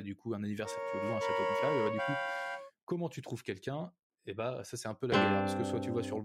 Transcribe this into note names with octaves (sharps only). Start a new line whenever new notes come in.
A#4 C#5
A#4 B5
F5 G5 B5
G2 C4 D4